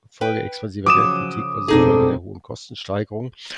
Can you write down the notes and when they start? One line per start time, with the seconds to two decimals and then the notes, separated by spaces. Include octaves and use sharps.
0.21 B4 G5
0.86 C#3 F3 F#3 D6 D#6 E7
1.68 F1 B2 C4 D4 D#4 G#4 A4